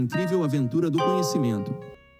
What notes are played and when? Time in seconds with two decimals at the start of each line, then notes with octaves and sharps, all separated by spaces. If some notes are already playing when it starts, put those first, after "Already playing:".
0.12 D#5 A#5 D#6 G6
0.98 G#4 C5 G5 C6